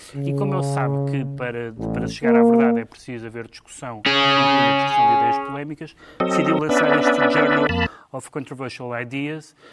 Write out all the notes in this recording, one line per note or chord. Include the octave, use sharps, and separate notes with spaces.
C#3
A1
A#3
C#4 G#4
F#3 C4 A4 D#5
B3 C#4 D4 B4 D5 E5
F2 A#3 A5 B5